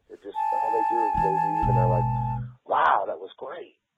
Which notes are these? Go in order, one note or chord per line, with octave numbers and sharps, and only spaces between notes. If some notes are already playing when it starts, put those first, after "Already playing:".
G#5 A5
E3 F4
G#1 B2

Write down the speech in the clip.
They're just all they do is they leave and they're like, "Wow, that was great."